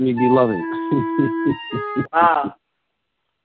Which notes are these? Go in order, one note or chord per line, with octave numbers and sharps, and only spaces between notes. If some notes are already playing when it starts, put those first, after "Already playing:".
A5
E4
A#5
G#4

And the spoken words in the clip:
me be loving? wow.